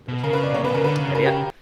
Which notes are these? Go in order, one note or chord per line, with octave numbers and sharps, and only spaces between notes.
B2
C#3 A#4
B4
D5
A#2 C#5
B2 B4
C#3 A#4
D3 B4
C#3
A#4
G4